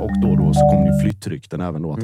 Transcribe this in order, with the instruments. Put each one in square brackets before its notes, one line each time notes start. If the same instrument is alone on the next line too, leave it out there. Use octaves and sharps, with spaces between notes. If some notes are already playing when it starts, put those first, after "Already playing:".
Already playing: [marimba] D2
G3
D3
D2
E2 D5 F#5
G3
D3